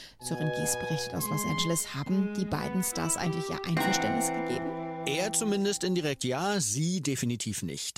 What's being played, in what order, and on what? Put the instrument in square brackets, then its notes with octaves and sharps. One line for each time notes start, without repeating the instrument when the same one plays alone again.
[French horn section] B2 [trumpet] G#5
[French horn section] G#3 [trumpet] C6
[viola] G#3
B3
E4
G4
[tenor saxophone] E3 [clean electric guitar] C4 [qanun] F#5 A#5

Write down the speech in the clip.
Sören Gies berichtet aus Los Angeles. Haben die beiden Stars eigentlich ihr Einverständnis gegeben? Er zumindest indirekt ja, sie definitiv nicht.